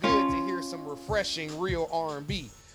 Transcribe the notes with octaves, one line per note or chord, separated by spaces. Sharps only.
C#4 F4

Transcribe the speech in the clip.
good to hear some refreshing real R&B.